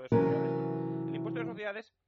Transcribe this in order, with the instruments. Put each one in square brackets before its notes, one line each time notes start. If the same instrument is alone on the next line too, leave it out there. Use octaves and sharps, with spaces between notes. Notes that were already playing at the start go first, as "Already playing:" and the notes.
[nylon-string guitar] C3 E3 F#3 C#4 A4 A#4